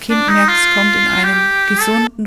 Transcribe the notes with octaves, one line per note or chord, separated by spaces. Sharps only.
D4
D#4
F4
G4
A4